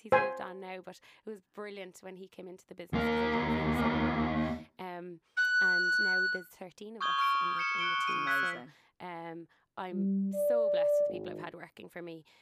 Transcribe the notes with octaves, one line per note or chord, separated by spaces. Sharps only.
C5 G#5
D#2 A#3
F#6
C#6 D#6 F6 G6 G#6 G7
C#6 F6 D7
F6 G6 C#7 E7
F#6 D7 G7
D#7
E6 F#6 G#6 B6
G3
D5
G#1